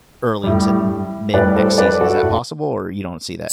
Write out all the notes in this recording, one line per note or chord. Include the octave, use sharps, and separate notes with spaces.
A2 G3
A2 G3 B4 D5
A4 C5
B4 D5
F#4 A4
A2